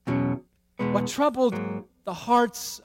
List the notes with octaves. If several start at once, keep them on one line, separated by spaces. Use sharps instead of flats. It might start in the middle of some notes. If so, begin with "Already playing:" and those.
E2 B2 F#3 C#4
E2 B2 G#3 B3
G#2 F#3 A#3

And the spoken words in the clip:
What troubled the hearts